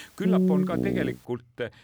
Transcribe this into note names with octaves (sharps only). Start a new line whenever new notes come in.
F#3
B1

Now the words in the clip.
küllap on ka tegelikult